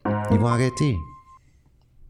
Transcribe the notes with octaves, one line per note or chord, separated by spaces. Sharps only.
G#2
A#3
C6